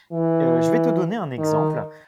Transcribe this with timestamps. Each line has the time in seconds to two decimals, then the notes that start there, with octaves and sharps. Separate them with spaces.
0.13 E3
1.39 D#3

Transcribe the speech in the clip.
Euh, je vais te donner un exemple.